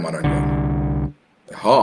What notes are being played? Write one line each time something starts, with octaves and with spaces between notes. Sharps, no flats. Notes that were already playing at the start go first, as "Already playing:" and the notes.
C2 D3